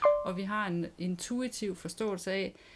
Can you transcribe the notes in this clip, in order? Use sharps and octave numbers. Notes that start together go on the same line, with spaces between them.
D5 C6 D6